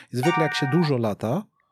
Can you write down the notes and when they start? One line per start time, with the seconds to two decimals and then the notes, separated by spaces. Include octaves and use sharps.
0.23 F#5 G5 A#5 D6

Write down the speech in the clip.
I zwykle jak się dużo lata,